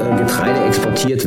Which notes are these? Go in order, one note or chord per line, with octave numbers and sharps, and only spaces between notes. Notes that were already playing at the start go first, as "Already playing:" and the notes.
Already playing: D#3 G3
B3
D4 G4
D#3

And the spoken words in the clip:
äh, Getreide exportiert